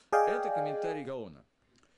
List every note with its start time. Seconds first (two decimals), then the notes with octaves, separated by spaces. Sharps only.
0.13 G#4 D5 D#5 F5 G5 G#5